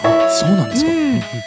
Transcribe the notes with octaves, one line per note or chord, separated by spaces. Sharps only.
E4 C#5 E5